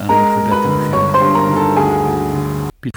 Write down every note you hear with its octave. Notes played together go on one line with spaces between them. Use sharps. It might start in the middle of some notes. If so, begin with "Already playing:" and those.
G#3 A#4 A#5
G#3
B4 B5
D3
G1 C#5 C#6
C5 C6
G2
A#4 A#5
D#3
A4 A5
D2 G#4 G#5
D2
D3